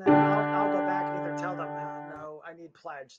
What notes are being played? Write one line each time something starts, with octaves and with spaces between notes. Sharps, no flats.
D3 D4 G4